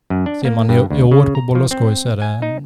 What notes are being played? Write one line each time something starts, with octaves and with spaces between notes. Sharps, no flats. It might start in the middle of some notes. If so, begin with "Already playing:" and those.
F#2
D4
A#3
G2
D2
C#3
A#5
F3
C4
G#5
D#4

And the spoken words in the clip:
ser man i, i år på Boll och skoj så är det